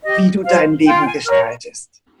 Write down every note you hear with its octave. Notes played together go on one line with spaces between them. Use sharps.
G4 D#5
C5 F5
F4 G5
G5
G#5
A#4 C#5 F6